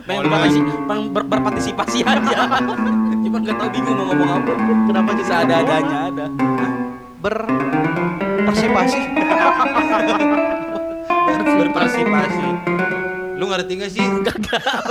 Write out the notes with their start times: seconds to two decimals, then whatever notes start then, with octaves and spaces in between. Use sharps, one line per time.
0.24 D#3
0.42 D3
0.60 C#3
1.33 C3
1.52 A#2
1.88 A#2
2.06 A2
2.18 B2
2.23 A#2
2.41 B2
2.60 B2
2.78 A2
3.51 A#2
3.62 B2
3.74 C3
3.87 C3
3.98 C#3
4.11 D3
4.23 C#3
4.35 B2
4.47 A#2
4.59 A2
4.95 A2
5.08 A#2
5.18 A#2
5.31 B2
5.43 C3
5.55 C#3
5.67 C#3
6.39 C3
6.58 B2
7.49 C3
7.60 C#3
7.73 D#3
7.84 E3
7.96 F3
8.21 G3
8.38 G#3
8.57 A3
8.63 A#3
8.68 B3
8.81 C4
8.92 C#4
9.16 D#4
9.30 E4
9.41 F4
9.65 C#4
9.77 D#4
9.90 E4
10.02 D#4
10.20 D4
10.37 E4
11.10 F4
11.28 D#4
11.46 D4
11.82 B3
11.94 A#3
12.06 G#3
12.18 F#3
12.30 F3
12.43 F3
12.67 F3
12.79 F#3
12.91 F#3
13.99 G3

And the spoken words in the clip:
Pengen berpartisi- pengen ber- berpartisipasi aja. Cuma nggak tahu bingung mau ngomong apa. Kenapa jadi bola? ada. Ber persipasi. Ber- Bersipasi. Lu ngerti gak sih? Kagak.